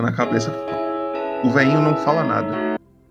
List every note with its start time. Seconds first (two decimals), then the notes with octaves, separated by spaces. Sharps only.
0.21 E4 G#4 C#5 G#5
0.68 E4 G#4 C#5 G#5
1.14 C#4 G#4 B4 E5 A5
1.60 C#4 E4 G#4 B4 E5 A5
2.06 A3 D#4 A4 C#5 E5
2.52 A3 D#4 F#4 A4 C#5 E5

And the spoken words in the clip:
na cabeça. O velhinho não fala nada.